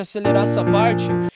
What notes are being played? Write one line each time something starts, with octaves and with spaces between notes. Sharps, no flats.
A#2 D4
F3
F3